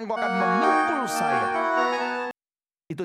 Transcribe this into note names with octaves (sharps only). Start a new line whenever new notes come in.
A#3 F#5
F#4 G#5
D#4 G5
A#3
A#3
A5
F#4 G#5
G5
E4 F#5
B3 A#5
G#5
B3 A5